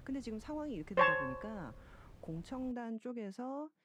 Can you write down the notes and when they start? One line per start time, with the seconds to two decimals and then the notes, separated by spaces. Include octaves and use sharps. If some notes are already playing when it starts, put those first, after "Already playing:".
0.97 C5 C#5 A5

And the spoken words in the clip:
근데 지금 상황이 이렇게 되다 보니까 공청단 쪽에서